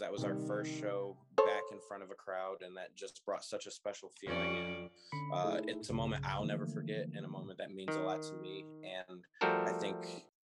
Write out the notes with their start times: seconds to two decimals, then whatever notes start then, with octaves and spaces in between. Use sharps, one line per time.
0.17 C3 D#3 G3
1.38 A4 C5 C#5
4.25 F2 C#4 D5
5.12 D3 C#4 B5 C#7
5.44 A3 D#4 E4 G#4 A4
5.89 B1 G2 C#3
6.39 D3 E3 F3 A3 A#3
7.88 D#3
9.41 F3 G3 A3 F#4 A4 A#4